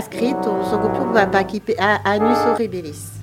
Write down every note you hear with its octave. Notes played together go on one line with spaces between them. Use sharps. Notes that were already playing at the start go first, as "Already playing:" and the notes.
C2 F#3
D#3 A#3 D4 G#4 A4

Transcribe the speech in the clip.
scritto solo più perché a, a Nus Horribilis.